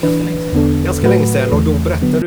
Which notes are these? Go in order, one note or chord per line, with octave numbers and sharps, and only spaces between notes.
E3 D4 B4
E2 D3 B3 D4 A4
A2 F#3 A3 F#4 B4
E2 E3 A3
D3 F#3 B3